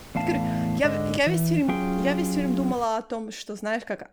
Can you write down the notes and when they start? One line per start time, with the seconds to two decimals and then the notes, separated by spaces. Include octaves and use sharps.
0.15 E2 A2 F5 A5
0.84 G#2 D3 D#5
1.27 E3
1.68 F#3 C#4 F4 G#4 G5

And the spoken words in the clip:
Я говорю, я, я, весь фильм, я весь фильм думала о том, что, знаешь, как